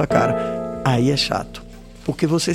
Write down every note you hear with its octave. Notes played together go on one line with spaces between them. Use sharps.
F3 A#3 G#4 A4 E5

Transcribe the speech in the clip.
a cara. Aí é chato, porque você